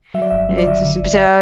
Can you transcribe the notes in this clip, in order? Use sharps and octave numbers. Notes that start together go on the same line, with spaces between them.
F#3 E5
D5
G1 E5
F#3
D5
D3 E5
D3
G1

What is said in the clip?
Entonces empecé a